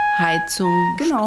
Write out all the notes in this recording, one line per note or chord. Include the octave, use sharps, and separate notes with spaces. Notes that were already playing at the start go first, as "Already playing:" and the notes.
Already playing: G#5
A#5